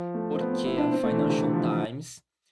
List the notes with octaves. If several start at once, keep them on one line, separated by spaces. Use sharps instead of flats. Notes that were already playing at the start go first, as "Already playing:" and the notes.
Already playing: F3
A3
C4
B3
C4
E4
D4
C4
A3
E3
D3
C3
E3
D3
F3
E3